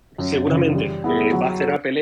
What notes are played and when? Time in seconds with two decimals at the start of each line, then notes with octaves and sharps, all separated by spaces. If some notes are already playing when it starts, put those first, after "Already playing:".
0.18 F#2
0.48 C#3 E3
0.75 G3
1.04 B3 E4 G#4
1.32 F#3
1.60 A4